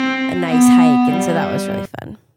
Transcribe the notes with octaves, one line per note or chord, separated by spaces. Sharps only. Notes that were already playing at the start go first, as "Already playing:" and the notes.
Already playing: C4
B3
G3